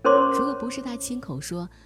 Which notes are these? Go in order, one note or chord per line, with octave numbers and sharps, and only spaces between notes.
C#4 A#4 C5 C#5 C6 D6